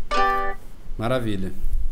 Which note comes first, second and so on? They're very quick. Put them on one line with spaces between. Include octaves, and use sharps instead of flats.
D5 B3 G4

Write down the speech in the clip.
Maravilha.